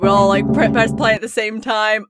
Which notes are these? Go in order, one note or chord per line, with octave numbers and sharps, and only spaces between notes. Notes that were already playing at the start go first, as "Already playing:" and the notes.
D2 G3
D2
C#3
D2 G3
C#3
C#3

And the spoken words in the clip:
We'll all like pre- press play at the same time.